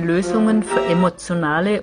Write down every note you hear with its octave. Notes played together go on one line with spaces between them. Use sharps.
F3 F#3
A#3 G4 E5 A#5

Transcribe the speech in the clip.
Lösungen für emotionale